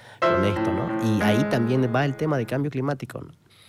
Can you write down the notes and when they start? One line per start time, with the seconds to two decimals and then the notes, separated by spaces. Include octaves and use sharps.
0.22 F3 C5 E5
0.56 A2
0.89 A2
1.21 G#3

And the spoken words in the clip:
con esto, ¿no? Y ahí también va el tema de cambio climático, ¿no?